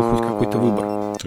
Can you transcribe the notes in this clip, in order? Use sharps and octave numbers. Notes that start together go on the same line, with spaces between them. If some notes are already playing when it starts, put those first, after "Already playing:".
Already playing: A#2
G#2